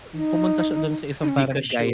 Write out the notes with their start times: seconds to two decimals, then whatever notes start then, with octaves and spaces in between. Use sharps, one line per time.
0.15 D#4
1.22 D#4
1.28 C#4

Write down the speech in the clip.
pumunta siya dun sa isang parang guide.